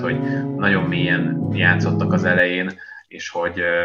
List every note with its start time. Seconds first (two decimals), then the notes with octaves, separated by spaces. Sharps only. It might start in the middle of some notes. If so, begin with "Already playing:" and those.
Already playing: B2
0.10 C#3
0.32 C#3
0.53 C#4
0.75 E3
0.97 C#3
1.18 B3
1.40 G#2
1.61 E3
1.83 G#3
2.04 F#2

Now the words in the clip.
hogy nagyon mélyen játszottak az elején, és hogy